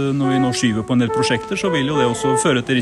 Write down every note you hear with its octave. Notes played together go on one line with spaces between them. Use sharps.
F#4
A4
B4
A4
A4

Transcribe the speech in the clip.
når vi nå skyver på en del prosjekter, så vil jo det også føre til